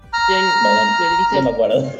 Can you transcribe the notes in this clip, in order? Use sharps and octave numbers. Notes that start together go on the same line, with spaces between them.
A#5 F6